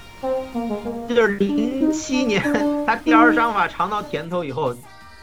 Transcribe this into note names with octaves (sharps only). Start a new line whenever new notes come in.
C4
A#3
G#3
A#3
D4
D#4
D4
D4
D4
D#4
D4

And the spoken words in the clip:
就是零七年他第二商法尝到甜头以后，